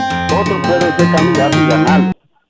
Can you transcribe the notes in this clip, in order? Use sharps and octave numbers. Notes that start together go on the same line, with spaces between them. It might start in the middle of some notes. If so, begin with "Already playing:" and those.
Already playing: C4
F2
F3
C#3
C4
F2
F3
C#3
D#4
D#3
C4
F#3